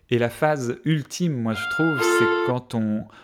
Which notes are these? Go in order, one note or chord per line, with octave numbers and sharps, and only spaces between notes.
F5
F4 A4